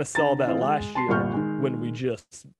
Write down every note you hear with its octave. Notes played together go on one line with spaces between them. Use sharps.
D3 A#5 A6
E3 C4 F4 D#5
G#3
A5 C6 C7
G1 C2 A#2 C#6 F6 G6
D#3 G#3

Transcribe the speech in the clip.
of saw that last year when we just